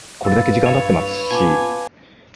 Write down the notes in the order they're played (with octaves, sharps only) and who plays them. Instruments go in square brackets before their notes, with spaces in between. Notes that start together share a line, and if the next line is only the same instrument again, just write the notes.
[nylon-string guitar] G2 A#2 G3 [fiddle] B4 [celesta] F5 E6 A6
[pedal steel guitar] C#5
[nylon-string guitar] B3 C#4 F4 [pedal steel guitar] G#5 [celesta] A5 D6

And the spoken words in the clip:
これだけ時間経ってますし、